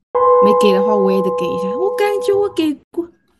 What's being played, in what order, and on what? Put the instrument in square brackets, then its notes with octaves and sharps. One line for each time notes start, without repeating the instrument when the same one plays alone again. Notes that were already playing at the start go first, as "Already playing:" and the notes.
[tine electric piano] B4 G#5 B5 C6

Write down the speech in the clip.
没给的话，我也得给一下。我感觉我给过。